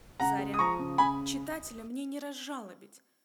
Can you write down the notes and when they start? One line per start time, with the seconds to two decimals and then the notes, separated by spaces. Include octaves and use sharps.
0.20 C#3 F#5 A#5
0.39 G#3
0.54 D#6
0.59 F3 A#5 C#6
0.79 C#3
0.98 C#3 G#5 B5